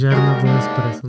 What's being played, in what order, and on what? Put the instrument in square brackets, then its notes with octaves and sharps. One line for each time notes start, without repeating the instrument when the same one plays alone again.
[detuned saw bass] G3 [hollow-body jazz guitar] G#3 F#4 [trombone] G#4 [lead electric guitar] A#4
[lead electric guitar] A#3 D#4 [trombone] D4